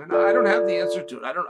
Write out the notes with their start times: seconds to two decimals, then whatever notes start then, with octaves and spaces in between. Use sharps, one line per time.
0.11 F4 A4 D5